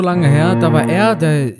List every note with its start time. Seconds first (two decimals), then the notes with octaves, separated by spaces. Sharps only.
0.15 A#2